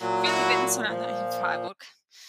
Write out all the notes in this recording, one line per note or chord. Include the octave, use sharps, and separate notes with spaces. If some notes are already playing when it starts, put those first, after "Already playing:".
Already playing: A#2 F#3
E4 F#4
A#2 F3